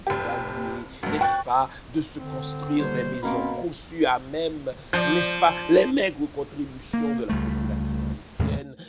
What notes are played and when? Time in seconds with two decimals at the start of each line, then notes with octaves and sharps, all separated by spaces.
0.07 F1 G4
1.03 D2 G2
1.21 G5 C#6 F#6 A6
2.19 D3 C4
2.79 D#3 G3 A#3 C5 C#5
3.23 B2 A#3 C4 C#4 A#4 A#5 B5 D6
4.93 F3 D5 G6
6.93 A#3
7.29 C#2 G3 A3
8.39 D#2 A2 C3 G#3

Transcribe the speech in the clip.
Duvalier, n'est-ce pas, de se construire des maisons cossues à même, n'est-ce pas, les maigres contributions de la population haïtienne.